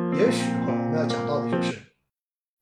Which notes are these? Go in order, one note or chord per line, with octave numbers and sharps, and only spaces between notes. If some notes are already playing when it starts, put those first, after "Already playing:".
Already playing: F3 A#3
C4
A#2
C4
A#2
A#3
F3 C4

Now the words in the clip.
也许哈，我们要讲到的就是。